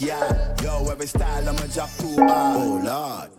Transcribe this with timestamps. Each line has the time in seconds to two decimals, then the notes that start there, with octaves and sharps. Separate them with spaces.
0.22 D5
2.18 C#4 B4 D#5 G#5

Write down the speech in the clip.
yard. Yo, every style of my job too hard. Uh. Oh lord,